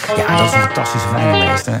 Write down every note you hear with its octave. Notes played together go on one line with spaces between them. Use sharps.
G#3
E3
C4
A#2
D#3
G4
C4